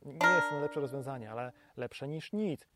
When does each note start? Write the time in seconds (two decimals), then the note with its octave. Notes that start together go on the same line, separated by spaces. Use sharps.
0.21 D4 A#4